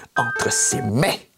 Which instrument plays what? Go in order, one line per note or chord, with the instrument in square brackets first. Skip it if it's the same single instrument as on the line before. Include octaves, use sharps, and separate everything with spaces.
[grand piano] D#6 [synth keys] G6
[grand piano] A4
F#4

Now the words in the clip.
entre ses mains.